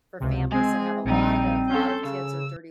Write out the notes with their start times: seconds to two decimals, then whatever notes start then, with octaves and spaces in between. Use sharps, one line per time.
0.20 C#2 C3
0.51 G#3 C4 G#4
1.05 A#1 G3 C4 D#4 D#7
1.69 C#4 A4 C6 G6
2.04 C#3 E6